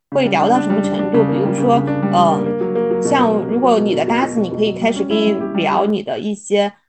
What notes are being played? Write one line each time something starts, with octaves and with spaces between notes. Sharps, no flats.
C#3
G3
D4
D4
G3
D4
D4
C#3
A#3
G3
C#3
C#3
D4
G3
G3
A#3
A#3
F#3
A#3
F#3
B2
F#3
A#3
A#3
F#3
B2
B2
B2
B2
B2
B2
F#3
G3
C#4
E4
G3
G4
G3
G4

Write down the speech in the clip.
会聊到什么程度，比如说，嗯、像如果你的搭子，你可以开始跟你聊你的一些，